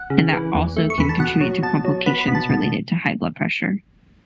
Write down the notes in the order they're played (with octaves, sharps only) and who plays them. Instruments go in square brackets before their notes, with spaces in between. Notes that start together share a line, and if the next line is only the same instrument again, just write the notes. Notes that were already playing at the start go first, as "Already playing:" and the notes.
Already playing: [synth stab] F#5
C#3
E3
E2
A3
C#6
E2 B5
A5
B2 F#5
F#3
B2 A5
F#3
B3 B5
B5
B2
A5
B2 A5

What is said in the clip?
And that also can contribute to complications related to high blood pressure.